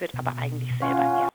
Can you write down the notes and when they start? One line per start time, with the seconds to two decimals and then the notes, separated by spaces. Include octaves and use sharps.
0.14 B2
0.82 C#4 F4 F5 F#5